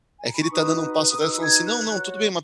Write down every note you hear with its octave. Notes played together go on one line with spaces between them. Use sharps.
G#5
A#5
B5
C#6
D#4 F#4 B4 D#6
D#6
D#4 F#4 B4 E6
G#6
F#6
F#4 C#5 F#6